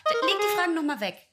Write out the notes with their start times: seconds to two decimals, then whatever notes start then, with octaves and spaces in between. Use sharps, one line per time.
0.06 D#5
0.14 A#4
0.22 C5
0.31 G4
0.39 G#4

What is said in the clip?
leg die Fragen noch mal weg.